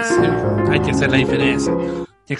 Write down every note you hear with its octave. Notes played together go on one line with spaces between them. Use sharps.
F4
A#1 F#4
G#2
F4
D#2 F#4
C#3
C#2 G#4
A#4
C#2 G#4
F3 B4